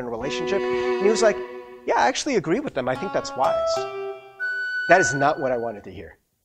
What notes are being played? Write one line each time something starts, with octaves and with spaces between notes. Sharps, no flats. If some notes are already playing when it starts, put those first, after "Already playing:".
B3 F#4
C#4
E5
G4
F#6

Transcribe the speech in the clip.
a relationship. And he was like, yeah, I actually agree with them. I think that's wise. That is not what I wanted to hear.